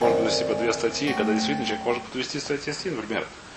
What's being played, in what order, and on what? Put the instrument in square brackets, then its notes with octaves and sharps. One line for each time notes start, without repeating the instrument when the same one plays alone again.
[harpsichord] F#2 D#3 [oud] D3 [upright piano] C4 G#5 [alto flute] D5
[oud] F#2 A3 D5 [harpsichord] F#4 [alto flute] G5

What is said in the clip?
может подвести по две статьи, когда действительно человек может подвести статьи, например,